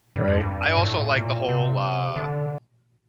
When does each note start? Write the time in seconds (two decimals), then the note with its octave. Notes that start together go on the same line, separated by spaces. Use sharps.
0.16 G2
0.27 F2
0.40 G2
0.77 A#2
0.83 A2
1.16 A#2
1.49 C3
2.16 D3